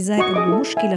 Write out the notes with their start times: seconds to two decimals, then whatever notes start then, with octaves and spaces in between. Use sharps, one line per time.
0.18 F#4 D#5 C#6
0.34 G#4 D#5 D6
0.48 E4 A4
0.77 E5 G#5